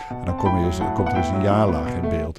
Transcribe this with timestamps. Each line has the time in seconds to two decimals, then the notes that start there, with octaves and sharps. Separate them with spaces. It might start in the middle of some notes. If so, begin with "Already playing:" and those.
Already playing: F#5 A5
0.10 B2
0.28 C4
0.38 A5
0.45 A2 G5 B5
0.64 F#3
0.81 A2 F#5 A5
0.98 B3
1.06 F#5
1.15 A2 E5 G5
1.33 F#3
1.51 A2
1.69 B3
1.86 B2
2.03 A3